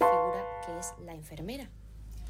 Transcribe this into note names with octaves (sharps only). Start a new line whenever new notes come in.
B4 F5 A5 C6 C#6